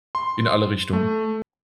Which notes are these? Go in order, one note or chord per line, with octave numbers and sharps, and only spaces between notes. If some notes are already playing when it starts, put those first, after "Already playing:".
C6
A3